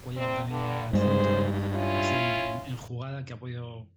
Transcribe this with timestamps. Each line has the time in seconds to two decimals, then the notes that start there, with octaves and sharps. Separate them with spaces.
0.17 C3 G3 C4
0.49 G2 D3
0.93 G2 A#2 G#3 G#4 C5
1.74 C#4 E4 F4